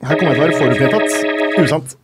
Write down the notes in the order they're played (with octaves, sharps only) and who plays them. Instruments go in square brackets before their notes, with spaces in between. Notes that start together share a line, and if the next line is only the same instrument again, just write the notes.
[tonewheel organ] D#4 G#4 C#5 D#5 E5